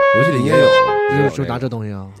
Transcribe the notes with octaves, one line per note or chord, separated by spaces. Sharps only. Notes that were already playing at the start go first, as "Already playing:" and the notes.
Already playing: C#5
C5
G#4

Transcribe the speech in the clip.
游戏里应该有，就就拿也有这个这东西啊？